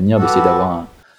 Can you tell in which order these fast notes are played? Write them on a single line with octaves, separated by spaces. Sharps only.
A4 F#4 G4 B4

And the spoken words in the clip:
venir, d'essayer d'avoir un,